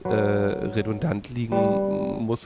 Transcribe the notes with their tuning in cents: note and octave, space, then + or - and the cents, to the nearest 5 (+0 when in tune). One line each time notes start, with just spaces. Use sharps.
F#3 +0 B4 +0
G3 +0 B4 +10